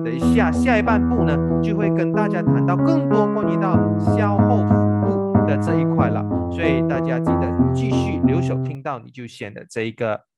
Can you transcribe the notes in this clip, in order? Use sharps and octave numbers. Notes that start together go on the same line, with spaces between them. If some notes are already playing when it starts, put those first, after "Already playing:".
Already playing: E3
E2
E2
E2
E3
E3
E3
G#3
C#3
C#4
G#3
E3
G#2
G#2
G#2
G#2
G3
G#2
E3
G#2
F2
E3
E3
F2
C3
F2
C3